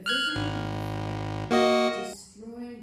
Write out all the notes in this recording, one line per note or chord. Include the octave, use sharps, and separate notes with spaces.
F6 F#6 G#6
G#1
A#3 F#4 D#5